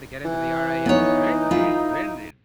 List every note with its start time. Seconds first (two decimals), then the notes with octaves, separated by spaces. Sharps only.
0.25 E3
0.86 B3 D#4 C#5
1.51 E4 F4 B4